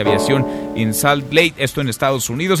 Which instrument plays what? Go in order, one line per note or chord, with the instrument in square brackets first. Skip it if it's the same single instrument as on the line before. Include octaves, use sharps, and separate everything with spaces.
[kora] D3 F#3 G#3 A3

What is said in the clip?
Aviación en Salt Lake, esto en Estados Unidos.